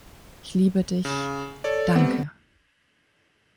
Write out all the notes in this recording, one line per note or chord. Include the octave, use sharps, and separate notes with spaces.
C#3
A4 C#5 D5
G3 A3 B3 C4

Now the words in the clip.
ich liebe dich, danke.